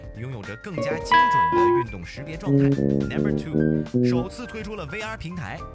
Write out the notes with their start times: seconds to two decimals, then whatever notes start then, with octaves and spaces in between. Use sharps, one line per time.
0.78 C#5
0.91 A#4
1.12 B5 G#6
1.52 F4 G5
2.47 C#3
2.77 C#2
3.12 D2
3.53 D#2
3.94 B2